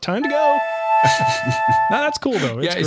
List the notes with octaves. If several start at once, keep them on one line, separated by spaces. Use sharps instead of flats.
E5 A5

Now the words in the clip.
Time to go. now that's cool though. It's yeah, great.